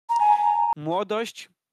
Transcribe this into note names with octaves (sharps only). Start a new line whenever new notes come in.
A#5
G#5
A#5